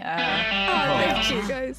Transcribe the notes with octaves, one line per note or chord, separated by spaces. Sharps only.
B3
G3
A3
G3
A3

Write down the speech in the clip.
Uh, Oh, thank you, guys.